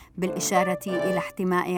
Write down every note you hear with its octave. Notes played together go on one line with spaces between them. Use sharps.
D#2 D3 F3 A3 C5
D5
D2 C3 E3 G#3 B3 D5